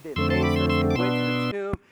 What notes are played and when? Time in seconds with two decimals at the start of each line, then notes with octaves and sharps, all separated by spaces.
0.16 F2 D3 A3 C4 C6 E6
0.30 A5 C6
0.43 B5 D6
0.56 C6 E6
0.70 C6 E6
0.91 D6
0.95 B2 B3 D4 C6 E6